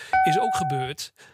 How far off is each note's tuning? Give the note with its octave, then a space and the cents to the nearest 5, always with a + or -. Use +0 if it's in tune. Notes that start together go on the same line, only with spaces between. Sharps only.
F#5 +35